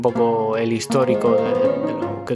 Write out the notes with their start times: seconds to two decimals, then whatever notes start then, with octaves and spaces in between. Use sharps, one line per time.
0.08 B2
0.15 C#3 A#3
0.53 C#3
0.90 D#3 A#3
1.02 F3
1.09 D#3 G#3
1.26 F3 A#3
1.38 D#3
1.46 B3
1.55 F3
1.64 D#3 C#4
1.83 D#4
2.02 G#2 F4